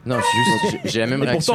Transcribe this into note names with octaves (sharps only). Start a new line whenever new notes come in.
D5
B4
A#5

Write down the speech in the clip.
non, je- juste, j'ai- la même Et réaction.